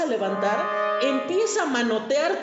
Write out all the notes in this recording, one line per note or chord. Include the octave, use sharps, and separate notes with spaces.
G#3 D5 D#5 C6